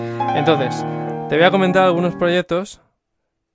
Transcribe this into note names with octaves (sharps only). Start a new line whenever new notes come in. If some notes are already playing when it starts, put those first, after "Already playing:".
Already playing: A#2
C4 G#5
G5
F#5
D#3 G5
D#3
A#3
D3
C#4
G3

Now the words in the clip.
Entonces, te voy a comentar algunos proyectos,